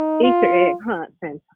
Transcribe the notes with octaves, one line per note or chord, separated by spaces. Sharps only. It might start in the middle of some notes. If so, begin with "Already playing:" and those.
Already playing: D#4
F4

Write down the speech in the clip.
Easter egg hunts and